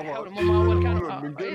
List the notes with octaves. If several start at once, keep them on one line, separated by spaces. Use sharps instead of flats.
F2 F4